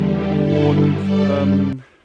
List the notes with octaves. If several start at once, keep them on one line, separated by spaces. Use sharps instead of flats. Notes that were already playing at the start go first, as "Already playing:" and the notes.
Already playing: E2 D3 G3
G4
G2 D3 G3 E4 A4
G2 G3 A4 D5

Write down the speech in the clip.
und ähm,